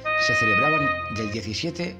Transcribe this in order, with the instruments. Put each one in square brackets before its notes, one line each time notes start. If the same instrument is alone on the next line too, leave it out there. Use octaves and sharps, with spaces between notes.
[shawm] D#5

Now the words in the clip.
se celebraban del 17